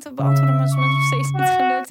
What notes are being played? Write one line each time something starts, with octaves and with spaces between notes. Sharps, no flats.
C#3 E5
C#6
F#4